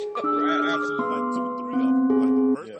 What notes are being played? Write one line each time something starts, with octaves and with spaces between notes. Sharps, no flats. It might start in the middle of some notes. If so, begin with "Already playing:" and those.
Already playing: G#4
D6
D4 E6
F6
G#4
D6
B3 C6
B3
C4
G#4